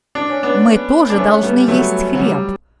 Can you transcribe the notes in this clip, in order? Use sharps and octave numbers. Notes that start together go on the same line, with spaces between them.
D4
C#4
B3 D4
D4
A3 C#4
G3 B3
F#3 A3
F#3
G3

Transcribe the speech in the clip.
Мы тоже должны есть хлеб,